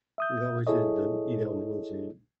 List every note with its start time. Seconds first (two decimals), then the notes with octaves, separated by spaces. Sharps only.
0.18 E5 D#6 G6
0.67 E4 G#4 A4 C#5 D#5